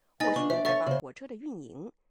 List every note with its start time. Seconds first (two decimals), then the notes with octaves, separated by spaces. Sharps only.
0.20 D#4 B4 D#5 G#5 A6
0.36 D4 F4 C#6
0.50 C5 D5 E5
0.65 A4 C#5 E5 C#6 A6
0.86 C#3 C5